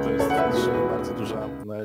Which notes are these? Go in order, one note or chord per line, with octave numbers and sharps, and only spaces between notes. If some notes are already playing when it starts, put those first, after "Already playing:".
Already playing: C#2
E1 A4 C#5
F#5
B4 E5
B2
F#4 B4
E2 F#4 B4
E1
C#2